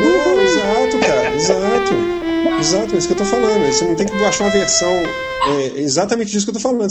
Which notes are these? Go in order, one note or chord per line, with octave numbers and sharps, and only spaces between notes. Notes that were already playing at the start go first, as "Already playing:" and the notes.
Already playing: C5
B4
A4
G4
F4
E4
F4
G4
A4
C5
E5
E5
C5